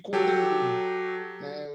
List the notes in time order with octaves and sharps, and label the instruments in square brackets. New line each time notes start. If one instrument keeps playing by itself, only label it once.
[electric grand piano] F#3 G4 A4